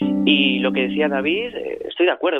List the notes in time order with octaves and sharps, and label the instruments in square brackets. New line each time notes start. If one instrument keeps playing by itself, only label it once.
[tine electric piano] G3 C4 D4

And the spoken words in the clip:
Y lo que decía David, eh, estoy de acuerdo.